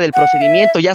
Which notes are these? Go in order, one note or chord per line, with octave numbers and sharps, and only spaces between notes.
F#5
E5